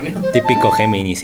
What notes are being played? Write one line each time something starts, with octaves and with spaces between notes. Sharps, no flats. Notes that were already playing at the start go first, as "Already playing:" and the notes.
C5
D#5
A5